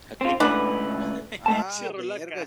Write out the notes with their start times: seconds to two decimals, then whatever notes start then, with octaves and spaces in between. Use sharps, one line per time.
0.21 C4 F4
0.40 C#2 E3 A3 D4 B4 F#5
1.46 G#3 A3 A5